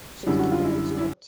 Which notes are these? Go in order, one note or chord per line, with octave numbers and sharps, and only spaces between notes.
F#2 D3 G3 E4
F#4
F4
E4
E4